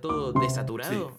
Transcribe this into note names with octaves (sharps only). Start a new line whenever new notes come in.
D2 D6
C3 C6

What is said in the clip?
todo desaturado.